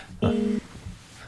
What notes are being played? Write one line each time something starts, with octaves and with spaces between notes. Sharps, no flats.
G#3 A#3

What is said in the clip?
noh,